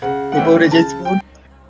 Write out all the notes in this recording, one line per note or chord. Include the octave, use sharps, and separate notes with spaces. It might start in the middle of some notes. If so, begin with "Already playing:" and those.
C#3 F#5
F#5
E3 A3 C#4 E4 G5
C#3 A5
G5